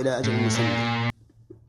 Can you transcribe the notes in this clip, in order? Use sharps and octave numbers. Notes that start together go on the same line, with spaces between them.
A2
A#2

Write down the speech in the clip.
إلى أجل مسمى.